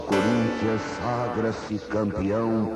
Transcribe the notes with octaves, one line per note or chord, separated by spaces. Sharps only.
C#4 D4 A4 B4 C5 D5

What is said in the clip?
Corinthians sagra-se campeão